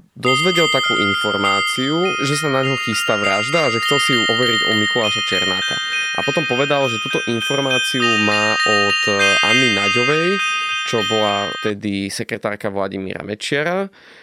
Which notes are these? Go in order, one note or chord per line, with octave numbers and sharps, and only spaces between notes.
D#6 C7 G7
D#6 C7 G7
F6 C7 G7
F6 C7 G7
D#6 C7 G7
D#6 C7 G7
A#6 D#7 G7
A#6 D#7 G7
F6 C7 F7
F6 C7 F7
D#6 C7 F7
D#6 C7 F7
A#6 G7
A#6 G7
A#6 G7
A#6 G7
A#6 D#7 G7
A#6 D#7 G7
G6 D#7 G7
G6 D#7 G7
D#6 A#6 G7
D#6 A#6 G7
G6 D#7 G7
G6 D#7 G7
G6 D#7 G7
G6 D#7 G7
D#6 A#6 F7
D#6 A#6 F7
A#6 F7
A#6 F7
G6 C7 D#7 G7
G6 C7 D#7 G7
D#6 C7 F7
D#6 C7 F7
G6 D#7 G7
G6 D#7 G7
A#6 D#7 G7
A#6 D#7 G7